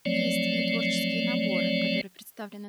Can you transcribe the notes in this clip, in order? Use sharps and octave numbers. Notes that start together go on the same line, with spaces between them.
F3 F#3 A3 C4 C#5 D5